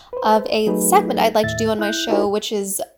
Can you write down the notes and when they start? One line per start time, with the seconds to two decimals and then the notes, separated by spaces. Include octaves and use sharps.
0.13 B4 C5
0.67 F#3 A3 D#4 G#4 B4
1.44 D#2 A2 E5 A6
1.79 E4 F#6 G6
2.09 D#4 E4 F#4 G4 A#4 C#5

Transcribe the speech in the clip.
of a segment I'd like to do on my show, which is